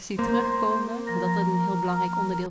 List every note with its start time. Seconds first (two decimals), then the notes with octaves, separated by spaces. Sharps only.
0.19 A#3 C5
1.07 F3 A#4 A#6